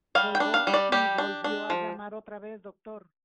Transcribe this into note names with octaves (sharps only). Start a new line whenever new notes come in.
G3 F5
G5
D4
F5
G3
D5
G3 G4
D4
D4
F3